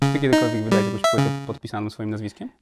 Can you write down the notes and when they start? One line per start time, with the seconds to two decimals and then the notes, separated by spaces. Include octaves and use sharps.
0.02 C#3
0.33 D#4
0.72 G3
1.04 E5
1.18 C#3